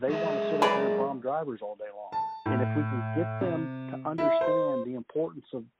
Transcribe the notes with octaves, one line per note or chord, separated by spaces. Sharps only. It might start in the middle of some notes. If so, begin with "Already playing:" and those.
F#2 G#3 E5
G#4 A#4 B4 D5
A5
A2
C3
E4
C5